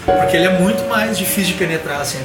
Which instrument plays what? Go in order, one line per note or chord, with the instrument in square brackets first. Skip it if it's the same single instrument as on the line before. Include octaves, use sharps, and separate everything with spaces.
[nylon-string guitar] A#4 C#5 F#5